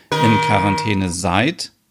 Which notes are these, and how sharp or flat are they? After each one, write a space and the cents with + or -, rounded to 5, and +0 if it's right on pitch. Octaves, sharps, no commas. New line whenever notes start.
D#3 -10 A#4 +35